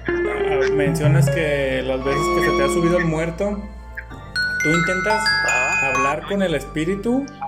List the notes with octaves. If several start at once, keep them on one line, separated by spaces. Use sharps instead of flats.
F4
G#4
G4
E3
C#3
C#5
G#2 F3 C#6
F#6
C7
E6
A5
G#6
D#7
D#7
C#6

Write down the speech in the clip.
mencionas que las veces que se te ha subido el muerto, ¿tú intentas Ajá. hablar con el espíritu